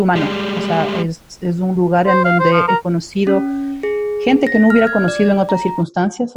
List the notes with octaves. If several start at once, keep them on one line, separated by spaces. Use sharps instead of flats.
G3 G#3
C5
F5
C5
F3
A#4
C#4
G#4
A#6
F6
G#6
D5
A#5